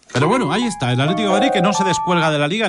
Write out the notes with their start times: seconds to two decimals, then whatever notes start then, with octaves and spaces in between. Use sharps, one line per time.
0.20 F#4 B5 C6 C7
0.62 G#5
1.05 D#4 D#5 F5 C#6
1.30 C5 C#5 D#5 F#5 G5
1.74 A5 D6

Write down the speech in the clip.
Pero bueno, ahí está, el Atlético de Madrid que no se descuelga de la liga,